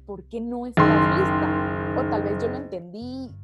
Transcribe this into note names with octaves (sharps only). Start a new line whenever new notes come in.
F#1 D#3 C6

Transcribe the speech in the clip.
por qué no estás lista. O tal vez yo lo entendí,